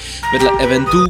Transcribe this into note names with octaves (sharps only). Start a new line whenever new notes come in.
A#5
G4
B4
D#6